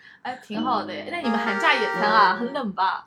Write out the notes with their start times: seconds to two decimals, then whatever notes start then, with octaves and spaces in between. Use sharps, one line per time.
0.54 G#1 D#3 F#7
1.23 A#3 G#4
1.46 G4 A#4 F6 A6 C#7
1.94 F3 F#3 C#5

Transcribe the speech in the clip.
哎，挺好的。那你们寒假野餐啊，很冷吧？